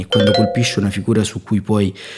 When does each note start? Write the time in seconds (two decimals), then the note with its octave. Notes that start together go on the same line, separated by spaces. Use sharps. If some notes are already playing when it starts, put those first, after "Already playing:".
0.12 B4
0.20 C#5
0.27 C5
0.34 F5